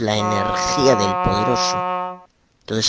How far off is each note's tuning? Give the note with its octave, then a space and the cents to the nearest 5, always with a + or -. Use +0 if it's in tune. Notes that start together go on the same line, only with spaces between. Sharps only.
F#3 -35